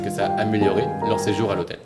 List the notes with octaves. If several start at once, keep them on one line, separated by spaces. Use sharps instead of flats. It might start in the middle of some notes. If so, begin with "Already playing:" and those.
Already playing: G2 D#3 F4 F5
G4 G5
G2 D#3 G#4 G#5
A#4 A#5
D#3